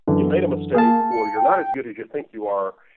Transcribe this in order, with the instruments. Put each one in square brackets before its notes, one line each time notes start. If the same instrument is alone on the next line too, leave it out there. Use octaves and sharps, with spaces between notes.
[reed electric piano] F#2 D3 E3
[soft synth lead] A#3 [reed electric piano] G#4 F5 A5
[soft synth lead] C#7
G5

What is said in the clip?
you made a mistake or you're not as good as you think you are,